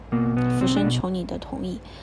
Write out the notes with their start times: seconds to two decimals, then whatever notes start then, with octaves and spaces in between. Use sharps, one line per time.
0.12 B2 A#3
0.37 B1 B3
0.60 B1 C4
0.76 D4
0.85 B2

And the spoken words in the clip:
俯身求你的同意，